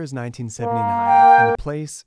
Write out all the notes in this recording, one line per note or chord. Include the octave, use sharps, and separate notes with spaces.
A#3
G5